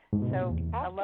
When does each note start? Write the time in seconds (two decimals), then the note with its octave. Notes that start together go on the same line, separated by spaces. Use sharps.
0.13 G#2
0.22 B2
0.32 C3
0.41 A#2
0.50 E2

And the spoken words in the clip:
So Absolutely.